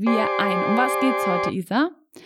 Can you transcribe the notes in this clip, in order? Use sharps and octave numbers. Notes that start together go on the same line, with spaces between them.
G4 C5 D5 G#5 C6 D6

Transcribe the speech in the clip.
wir ein. Um was geht's heute, Isa?